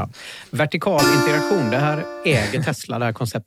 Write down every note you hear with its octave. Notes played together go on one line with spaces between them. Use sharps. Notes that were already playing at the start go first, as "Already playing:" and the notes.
D4 F4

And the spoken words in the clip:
Ja. Vertikal integration, det här äger Tesla, det här konceptet.